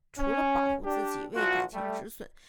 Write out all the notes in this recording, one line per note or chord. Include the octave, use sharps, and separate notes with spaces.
C#4
D4 G4
B1 F4 F#4
G3 A3